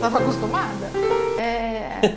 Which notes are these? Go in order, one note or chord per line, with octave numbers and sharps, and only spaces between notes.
C3 E3 A3 C5
G4
A4
A#4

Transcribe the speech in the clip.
tava acostumada. É,